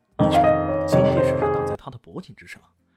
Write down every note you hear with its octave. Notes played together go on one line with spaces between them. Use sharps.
F2 D#3
F5
D#5
C#5
F2 C3 D#3 C#5
C#5
C5
G#4